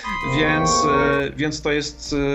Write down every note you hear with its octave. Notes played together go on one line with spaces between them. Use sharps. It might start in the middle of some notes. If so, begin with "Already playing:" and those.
B5 C6 D#6
E2 C3 A#3
G5 C#6
A#4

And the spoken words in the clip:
więc, więc to, jest,